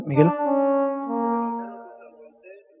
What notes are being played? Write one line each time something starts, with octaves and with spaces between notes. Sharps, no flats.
D4
C#4
A#3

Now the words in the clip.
Miguel.